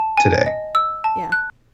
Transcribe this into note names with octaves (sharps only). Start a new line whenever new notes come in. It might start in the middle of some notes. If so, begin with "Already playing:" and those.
Already playing: A5
G#5
D#5
E6
A5
F#6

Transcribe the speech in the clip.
today. Yeah,